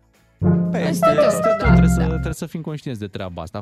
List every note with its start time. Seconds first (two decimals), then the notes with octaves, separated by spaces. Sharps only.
0.41 G2 D3 F3 G#3
1.03 E5
1.18 D5
1.23 D#5
1.44 E5
1.64 C2 C3 F3 F5